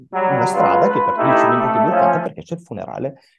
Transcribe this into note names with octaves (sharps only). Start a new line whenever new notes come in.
F#3 G3
C#2 F4 B4
B4
A3 D#4 E4 G4
A3
F3 C#4